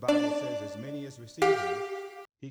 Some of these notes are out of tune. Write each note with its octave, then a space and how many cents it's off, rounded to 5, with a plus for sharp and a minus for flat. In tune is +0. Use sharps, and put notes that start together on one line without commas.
D4 +5 D5 +0
G4 +5 F5 +25